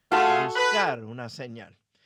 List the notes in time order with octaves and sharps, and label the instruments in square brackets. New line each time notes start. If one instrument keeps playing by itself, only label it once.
[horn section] A3 F4 G#4 [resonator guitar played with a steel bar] F#4 A4
[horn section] B4